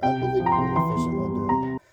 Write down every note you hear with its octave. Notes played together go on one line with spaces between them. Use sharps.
C3 G5
C2
F3
A#5
C6
C2
E3 C6
E2
G3
E2
C3 A#5